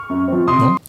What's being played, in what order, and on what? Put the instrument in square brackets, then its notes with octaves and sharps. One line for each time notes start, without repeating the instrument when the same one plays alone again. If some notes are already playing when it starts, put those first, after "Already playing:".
Already playing: [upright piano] C#6 F6
[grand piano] F#2
F3 C4
[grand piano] C3 [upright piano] C6 D#6